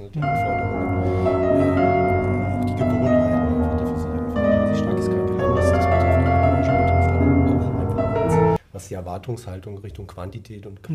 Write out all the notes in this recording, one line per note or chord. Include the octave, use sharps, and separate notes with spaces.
G#1 F5
G#1
F#2
F#3
F#2 E5
D#5
C#3
E5
F#3 F5
G1
B2
B2
E2 E5
E2 D#5
D#2
D#2
D#2
B3
G#2 D5
D#5
D5
D#3
F#3
F#3
F1 C#5
D5
C3
F5
F2 E5
E5
C3
F5
C#3 E5
F1 F5
E2
C#3
G#1
G#1
G#1 E5
A#4
E3
A4